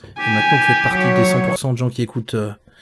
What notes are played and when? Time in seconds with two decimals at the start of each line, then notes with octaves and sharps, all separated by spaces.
0.20 G4 G#5
0.91 F#3 C#5